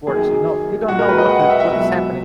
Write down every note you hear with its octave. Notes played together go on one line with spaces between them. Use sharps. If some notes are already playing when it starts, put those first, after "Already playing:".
F#2 D#3 F#3 A#3 G#4
A#2 G#3 F#4
A#4
B4
D#5
F#5
F#5
E5
E5
C#2 B2 F#3